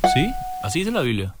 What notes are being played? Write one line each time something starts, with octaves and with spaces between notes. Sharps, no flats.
F#5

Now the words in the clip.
Sí, así dice la Biblia.